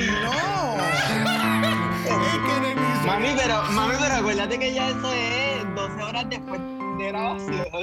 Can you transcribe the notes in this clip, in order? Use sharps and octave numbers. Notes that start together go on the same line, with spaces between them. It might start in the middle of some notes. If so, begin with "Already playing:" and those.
D3 C6
D3
D3 G5
A3
A2
F3
A2 C6
C4 C6
D3 C6
D3
D3
C4
A3
C4
A2 D6
A2
G3
D3
C4
C4
G3 C6
G3
D3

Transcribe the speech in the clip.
no. es que en el episodio- Mami, pero, mami, pero acuérdate que ya eso es 12 horas después de grabación.